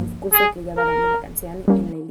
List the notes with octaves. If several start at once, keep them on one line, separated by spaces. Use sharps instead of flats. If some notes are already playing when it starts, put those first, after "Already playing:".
Already playing: G2 F3 A#3
G#4
A#4
G3 A#3 C#4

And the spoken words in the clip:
discurso que ella va dando en la canción, en el